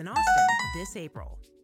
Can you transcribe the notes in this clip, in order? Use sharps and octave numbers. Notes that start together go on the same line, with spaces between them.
A5
F#5
F#5
A#5
B5